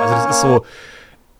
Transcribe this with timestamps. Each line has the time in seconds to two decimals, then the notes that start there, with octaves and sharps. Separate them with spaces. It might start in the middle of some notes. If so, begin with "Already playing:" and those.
Already playing: A#3 C#5
0.11 C#4
0.29 A#3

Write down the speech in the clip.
Also das ist so,